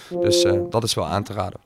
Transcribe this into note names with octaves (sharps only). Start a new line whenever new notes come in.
F3